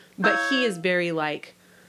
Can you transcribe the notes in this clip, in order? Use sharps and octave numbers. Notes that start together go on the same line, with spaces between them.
E4 C#5 F5 E6 G6